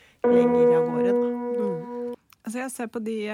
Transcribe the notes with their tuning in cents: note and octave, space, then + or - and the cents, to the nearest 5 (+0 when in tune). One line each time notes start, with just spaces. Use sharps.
B3 -30